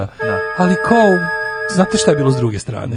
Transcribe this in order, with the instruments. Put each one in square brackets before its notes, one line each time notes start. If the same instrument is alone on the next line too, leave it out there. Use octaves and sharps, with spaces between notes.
[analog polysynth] A4 D#5 [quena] G#6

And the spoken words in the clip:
Da, da. Ali kao znate šta je bilo s druge strane?